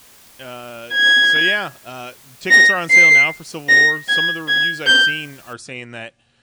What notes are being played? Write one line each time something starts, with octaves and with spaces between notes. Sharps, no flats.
G#6
A#6
C7
A#6
G#6
G#6
G6